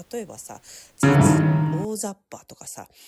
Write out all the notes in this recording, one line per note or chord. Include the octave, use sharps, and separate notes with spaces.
C#3
D3
E3
G2
D#3